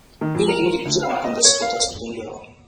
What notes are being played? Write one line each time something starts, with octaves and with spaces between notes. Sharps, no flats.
D#3
F2
A#4
D2
F5
D#5
C#5
F5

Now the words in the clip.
این میگه جمع کن دست از دنیا